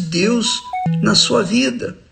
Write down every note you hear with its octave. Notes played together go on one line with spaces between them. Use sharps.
F#3
B5
F#5
E3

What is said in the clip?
Deus na sua vida,